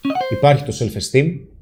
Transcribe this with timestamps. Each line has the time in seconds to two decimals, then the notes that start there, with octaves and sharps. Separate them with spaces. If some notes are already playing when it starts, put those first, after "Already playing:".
0.05 C#4
0.10 D#5
0.15 F#5
0.21 C5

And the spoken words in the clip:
υπάρχει το self-esteem.